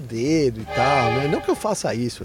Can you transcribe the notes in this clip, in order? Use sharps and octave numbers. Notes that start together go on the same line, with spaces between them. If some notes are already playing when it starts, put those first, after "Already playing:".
G#4 D5 G5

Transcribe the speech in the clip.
o dedo e tal, né? Não que eu faça isso,